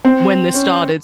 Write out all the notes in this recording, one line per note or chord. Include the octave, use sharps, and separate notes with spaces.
C4
C#4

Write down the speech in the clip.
when this started.